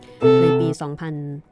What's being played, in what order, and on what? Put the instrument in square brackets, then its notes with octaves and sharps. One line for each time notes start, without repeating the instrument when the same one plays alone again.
[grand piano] C3 [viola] A4